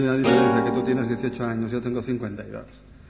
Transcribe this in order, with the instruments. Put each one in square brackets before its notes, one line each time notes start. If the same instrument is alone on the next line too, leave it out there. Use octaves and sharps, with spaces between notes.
[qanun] G3 A#3 C#4 F#4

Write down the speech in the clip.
una diferencia, que tú tienes 18 años, yo tengo 52.